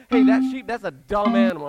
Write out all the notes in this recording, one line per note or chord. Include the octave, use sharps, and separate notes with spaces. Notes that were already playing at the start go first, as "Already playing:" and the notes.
C4
A#3